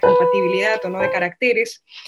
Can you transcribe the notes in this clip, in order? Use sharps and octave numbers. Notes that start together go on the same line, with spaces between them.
B4
C5